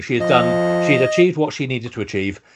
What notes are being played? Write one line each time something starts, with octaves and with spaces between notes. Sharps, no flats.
F3 D#5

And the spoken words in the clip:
She has done. She has achieved what she needed to achieve,